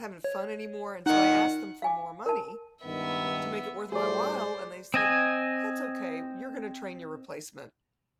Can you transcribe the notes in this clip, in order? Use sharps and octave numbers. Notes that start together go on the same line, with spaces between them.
C#5
A#2 D#3 D#4 F#5
F5 G#5 D6
A#4 A5
C#2 G2 D#3 B3 E5
A2 G3 A3 G#4 C5 D5
C4 D#5 G#5